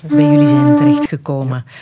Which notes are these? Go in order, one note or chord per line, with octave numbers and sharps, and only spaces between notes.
D4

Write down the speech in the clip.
Ja. Bij jullie zijn terechtgekomen.